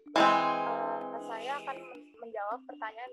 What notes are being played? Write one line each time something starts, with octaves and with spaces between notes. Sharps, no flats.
E3 G#3 C4